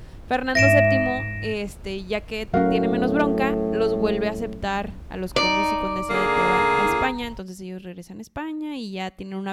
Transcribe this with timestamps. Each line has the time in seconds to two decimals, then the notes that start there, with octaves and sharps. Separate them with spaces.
0.55 G#2 E5 A#6 D7 E7
2.54 A2 F#3 C#4 F#4 A#4 F5
5.36 D#4 D5
6.09 D3 A#3 G#4 A#5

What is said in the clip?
Fernando VII, este, ya que tiene menos bronca, los vuelve a aceptar a los condes y condesa de Teba a España, entonces ellos regresan a España y ya tienen una